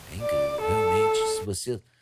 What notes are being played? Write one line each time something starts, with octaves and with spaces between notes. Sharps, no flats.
D5
A4